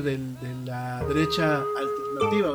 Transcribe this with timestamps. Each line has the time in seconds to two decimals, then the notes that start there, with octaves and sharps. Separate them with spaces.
1.01 D#2 G#4
2.20 G#2 A4 D6